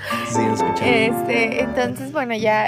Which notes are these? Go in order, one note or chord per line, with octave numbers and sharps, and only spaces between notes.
A#2 D5 D6
G3 C4 A4 A5
F2 A4 A5
C3 G3 C4
A#2 F4 F5
A3 C4 D5
D2 D5